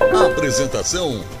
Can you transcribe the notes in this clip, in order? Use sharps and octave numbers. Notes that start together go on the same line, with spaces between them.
C5
F#4
C5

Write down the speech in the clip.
Apresentação